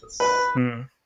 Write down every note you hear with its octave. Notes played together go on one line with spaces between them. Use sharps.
B4